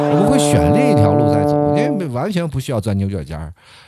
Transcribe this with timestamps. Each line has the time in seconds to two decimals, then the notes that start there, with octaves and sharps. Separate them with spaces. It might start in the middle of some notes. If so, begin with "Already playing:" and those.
Already playing: D3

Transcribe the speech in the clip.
我们会选另一条路再走，因为完全不需要钻牛角尖儿。